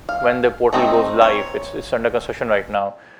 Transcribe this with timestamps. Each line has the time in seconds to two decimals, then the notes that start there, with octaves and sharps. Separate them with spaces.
0.09 F5
0.73 A3 C4 D#4
1.21 C#5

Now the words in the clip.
when the portal goes live. It's, it's under construction right now.